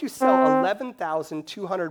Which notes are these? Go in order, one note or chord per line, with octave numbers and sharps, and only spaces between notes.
C4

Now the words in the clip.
you sell 11,200